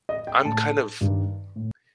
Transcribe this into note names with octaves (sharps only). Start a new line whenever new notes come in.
D#5
G5
A2 A5
G2 D#3
A2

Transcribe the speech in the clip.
I'm kind of